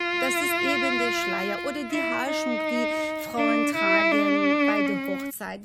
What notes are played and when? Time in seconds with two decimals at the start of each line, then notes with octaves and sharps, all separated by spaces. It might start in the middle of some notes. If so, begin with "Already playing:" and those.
Already playing: F4
1.90 E4
2.27 D#4
3.38 D4
3.75 E4
4.12 D4
4.86 C#4